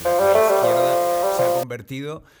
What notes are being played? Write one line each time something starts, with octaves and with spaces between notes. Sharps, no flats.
F3
G3
A3
G3
F3
G3
F3